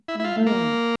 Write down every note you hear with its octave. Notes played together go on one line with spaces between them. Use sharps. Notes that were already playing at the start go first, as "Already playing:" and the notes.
E4
E4
F4
A#3